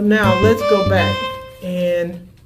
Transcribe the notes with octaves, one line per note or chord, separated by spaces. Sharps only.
A2 C5
G2
D5
G2
C5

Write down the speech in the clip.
now let's go back and